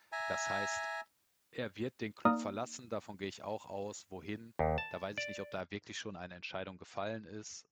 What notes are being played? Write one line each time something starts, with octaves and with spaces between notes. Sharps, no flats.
E5 G#5 A#5
A#3 D#4 D5 A#5 D#6 F6
D#2
A5
D5